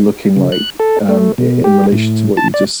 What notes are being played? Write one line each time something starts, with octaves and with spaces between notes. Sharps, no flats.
C#3
F#6
A4
A3
B2
G4
A2
A5
D5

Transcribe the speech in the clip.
looking like um, in relation to what you just